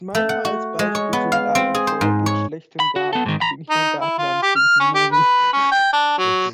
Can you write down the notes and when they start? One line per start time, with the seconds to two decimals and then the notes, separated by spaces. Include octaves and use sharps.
0.15 A3
0.29 F#5
0.45 F#4
0.79 G#3
0.95 C#5
1.13 B3
1.32 F5
1.55 C4
1.75 G#4
1.87 C5
2.01 G#2
2.26 C#5
2.80 B5
2.96 F#4
3.13 B3 A4
3.26 G#2 D#3
3.41 A#5 B5
3.70 D#4
4.01 E4
4.18 F4
4.43 G4
4.56 F6
4.80 C#4
4.95 G4
5.12 B4
5.53 C#4
5.72 G5
5.93 D4
6.18 F#3